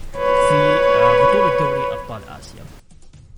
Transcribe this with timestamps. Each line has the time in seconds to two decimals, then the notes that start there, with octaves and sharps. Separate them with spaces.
0.17 B4 C#5